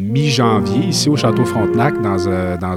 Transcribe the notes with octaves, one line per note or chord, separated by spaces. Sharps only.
A#3
A#3
G3
A#2
A#2
F3
A#2
G#3 F4
F3
F#2
G#3